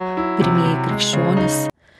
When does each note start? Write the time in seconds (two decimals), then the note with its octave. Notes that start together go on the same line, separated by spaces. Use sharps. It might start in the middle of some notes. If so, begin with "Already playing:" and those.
Already playing: F#3
0.17 E4
0.41 C3
0.65 C3
0.89 G#3
1.13 C#3
1.37 D#4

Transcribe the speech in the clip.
Pirmieji krikščionys